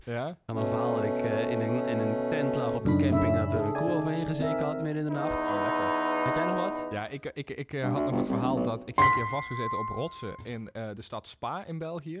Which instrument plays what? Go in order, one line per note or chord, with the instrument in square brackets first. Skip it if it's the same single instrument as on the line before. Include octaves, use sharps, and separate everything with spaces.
[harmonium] B2 A3 C#4
[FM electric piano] F#2 D4 B5 [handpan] C#3 A3 D#4
[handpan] A3 C#4 E5
G#4 A4
[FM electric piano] D5 G#5
[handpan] D#4
C4 A#4 E5
[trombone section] E2 D#4 B4
[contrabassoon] G2
D2
G1
C2
D1
B1
[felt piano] C6 B6